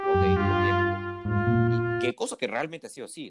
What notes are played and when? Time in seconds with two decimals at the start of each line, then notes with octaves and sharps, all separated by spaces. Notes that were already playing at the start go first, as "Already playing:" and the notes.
Already playing: G4
0.14 F#2
0.36 G2 F4
1.24 G#2 F4
1.47 A#2
1.69 F4